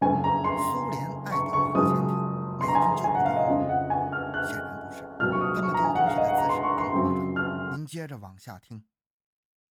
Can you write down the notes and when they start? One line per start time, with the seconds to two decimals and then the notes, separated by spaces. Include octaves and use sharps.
0.01 F#1 F2 C#3 F3 G#5
0.24 A#5
0.44 C6
1.31 C#6
1.53 C#6
1.75 F#1 F#2 F3 G#3 D#6
2.61 C6
2.68 A#5
2.75 G#5
2.82 A#5
3.04 G#5
3.15 F#5
3.25 F5
3.36 D#5
3.47 F2 C#3 F3 D#5
3.69 F#5
3.90 G#5
4.12 F6
4.34 F#6
5.19 C2 A#2 F#3 F6
5.32 C#6
5.41 D#6
5.63 C#6
5.74 A#5
5.84 G#5
5.95 F#5
6.07 F5
6.17 D#5
6.28 F#5
6.38 A#5
6.49 C6
6.63 C#6
6.78 C6
6.93 F#2 C#3 F3 C4
7.36 F6